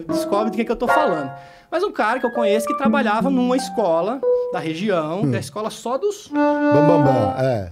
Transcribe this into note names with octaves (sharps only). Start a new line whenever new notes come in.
D#4 E4
F#4
C5 C#5 F5 G#5 A#5
G#6
D5
D6
A3
F#3
G5
B4
D4
D4
C4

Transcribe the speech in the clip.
descobre do que, que eu tô falando. Mas um cara que eu conheço que trabalhava numa escola da região, Hum. que é a escola só dos Bam, bam, bam. É.